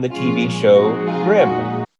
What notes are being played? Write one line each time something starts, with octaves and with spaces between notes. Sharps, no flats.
A#2 F3 G#3 C#4 F4
F3 G#3 C4 D#4 F#4
F4 G#4
A#2 G#3 D#4 F#4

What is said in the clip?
the TV show Grimm.